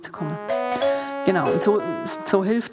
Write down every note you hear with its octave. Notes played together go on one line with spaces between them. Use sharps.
G#3
B3 C#5 E5
F#5
C#4 C#5 E5
C#4 G#4 B4
E4
D#4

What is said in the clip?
zu kommen. Genau, und so, so hilft